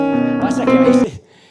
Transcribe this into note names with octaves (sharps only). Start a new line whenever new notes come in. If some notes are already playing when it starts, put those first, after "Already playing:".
Already playing: D#3 C#4
B2
C2
B2 C4
B3